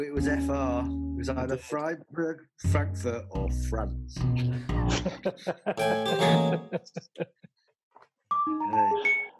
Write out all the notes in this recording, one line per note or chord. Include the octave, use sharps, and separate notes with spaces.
D#2 C#4
F#2 G#3
B1
D#1 B2
A#1
A2 G5 G#5
G4 C5
A1 F#3 G#3 A#3 G#4
D6
D#4
A#5
A5
G#4
C#7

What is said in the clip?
it was FR. It was either. Freiburg, Frankfurt, or France. Okay.